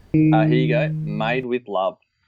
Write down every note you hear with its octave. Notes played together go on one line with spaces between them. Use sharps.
D#3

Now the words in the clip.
Uh, here you go. Made with love.